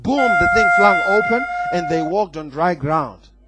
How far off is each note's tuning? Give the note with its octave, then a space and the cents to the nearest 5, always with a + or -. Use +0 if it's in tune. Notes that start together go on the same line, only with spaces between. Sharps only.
F5 +5
F5 +30